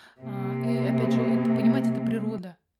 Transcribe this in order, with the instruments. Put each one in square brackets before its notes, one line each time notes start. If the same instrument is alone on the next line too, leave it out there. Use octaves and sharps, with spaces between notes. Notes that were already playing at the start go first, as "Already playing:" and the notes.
[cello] C3 A#3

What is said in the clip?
А, и опять же, это, понимать, это природа.